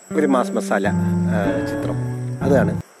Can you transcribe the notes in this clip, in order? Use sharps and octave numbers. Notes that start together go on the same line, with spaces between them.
G3
G2 F3
D#1 C#4 D4 A4 C#5
B2
D2 G#2 F3